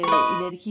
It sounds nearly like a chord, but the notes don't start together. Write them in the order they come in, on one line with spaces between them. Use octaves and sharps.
C#6 B4 D#5